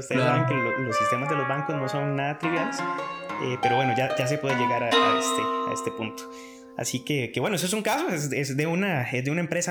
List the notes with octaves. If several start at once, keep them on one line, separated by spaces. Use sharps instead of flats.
E4
C5
D5
C#4
G#3
F2
C#4
F3
C#5
G#2
G5
D#5
B3
C4 A#4 E5 D#6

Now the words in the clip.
Ustedes saben que los sistemas de los bancos no son nada triviales, eh, pero bueno, ya, ya se puede llegar a, este, a este punto. Así que, que, bueno, eso es un caso, es, de una, es de una empresa